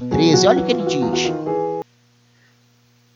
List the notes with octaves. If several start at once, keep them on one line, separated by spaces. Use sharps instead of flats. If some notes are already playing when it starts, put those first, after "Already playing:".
Already playing: B2
F#3 G#4
F#3 F#4
E3 F#4
F4
E3
F#4
E2 F4
F#4
D#3 F4
E3 G#4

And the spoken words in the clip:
13. Olha o que ele diz.